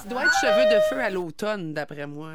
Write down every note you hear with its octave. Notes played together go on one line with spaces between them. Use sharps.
F#6
G5
D#5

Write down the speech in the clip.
Tu dois être cheveux de feu à l'automne, d'après moi.